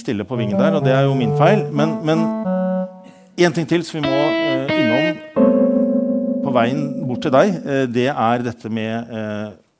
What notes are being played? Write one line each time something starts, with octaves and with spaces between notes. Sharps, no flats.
B2
G3
C#3
D3
A3
A3
F#3
E4
D#4
G3 A3 B3 C4 C5 C#5